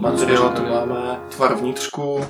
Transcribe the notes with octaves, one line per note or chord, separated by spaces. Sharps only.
F2 C#3 F3 G#3
F4
F4
F4
G#4
G#4